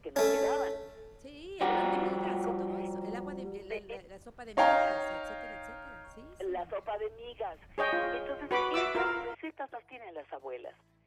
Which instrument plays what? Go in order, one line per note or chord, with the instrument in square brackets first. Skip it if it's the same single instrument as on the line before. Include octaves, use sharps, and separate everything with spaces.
[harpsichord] A3 C#4
[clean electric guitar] F3 G3 F#4 G4
[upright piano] D#4 C#5 F5 G5 A#5
[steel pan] G#4 C#5 D#5 G5
F4
F#4 B4 B5 D6
E5 F#5 D6 E6
F4 A#4 F5